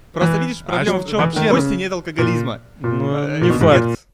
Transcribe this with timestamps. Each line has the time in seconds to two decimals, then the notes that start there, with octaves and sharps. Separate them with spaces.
0.21 E3
0.87 F#3
1.19 E3
1.36 D#3
1.52 C#3
2.18 A#2
2.84 A#2
3.41 A#2
3.50 B2
3.61 G#2
3.72 A#2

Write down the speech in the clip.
Просто видишь, А проблема в что- чем? вообще У раз- Кости нет алкоголизма. Ну, Э, не факт.